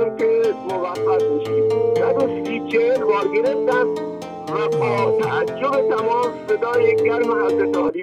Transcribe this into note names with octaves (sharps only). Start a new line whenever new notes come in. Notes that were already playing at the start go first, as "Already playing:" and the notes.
Already playing: C3 A3
D#4
C4
C3
A2
C4
A2
A#3
F3
G2
C4
G3
F2
D4
A3
F2
D#4
C4
D#3
C4
A3
F2
C3
A3
C3
D#4
C4
A2
G2
A#3
G2
D4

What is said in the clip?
که موفق میشید 130 چهل بار گرفتم و با. تعجب تمام صدای گرم حضرت عالی